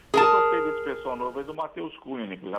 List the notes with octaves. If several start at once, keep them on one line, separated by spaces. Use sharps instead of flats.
G#4 A#4 A5